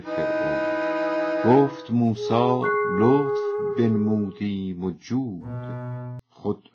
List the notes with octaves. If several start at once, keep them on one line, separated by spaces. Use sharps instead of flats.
E3 D#4 B4
G#4
G#4 C#6 F#6 C7
B2